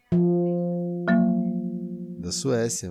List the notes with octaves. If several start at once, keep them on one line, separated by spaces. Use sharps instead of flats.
F3
F#3 A#3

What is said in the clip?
é a presidente da Suécia? Da Suécia.